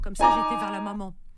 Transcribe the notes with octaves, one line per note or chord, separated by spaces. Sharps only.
D#4 G#5 A#5 D6